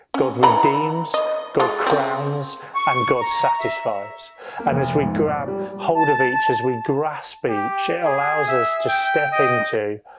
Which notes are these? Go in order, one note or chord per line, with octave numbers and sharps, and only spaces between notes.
C#4
E3 A#5 B5
D#5
G#3 F4 A4
C#3 C4
C#6
A#5
E5
A#3
F1
G#2
D5
G3
A5
G4
G#4
E5
G5
D#5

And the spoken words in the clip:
God redeems, God crowns, and God satisfies. And as we grab hold of each, as we grasp each, it allows us to step into